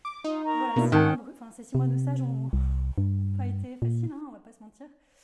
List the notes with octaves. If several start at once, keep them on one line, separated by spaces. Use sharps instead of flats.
D6
D#4 F4 D#6
A#4 A#5 C#6
B2 A#3 D4 E4
G#2 D#3 A#4 F#5 G5 A5 F#6 G#6
C3
C2
G2
A#2